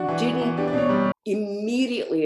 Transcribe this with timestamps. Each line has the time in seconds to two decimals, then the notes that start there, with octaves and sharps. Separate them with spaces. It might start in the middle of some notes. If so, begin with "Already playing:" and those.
Already playing: D4 F#4
0.08 E3
0.25 B3
0.41 E3
0.57 D4 G4
0.68 D5
0.73 B2
0.78 C#5
0.89 G3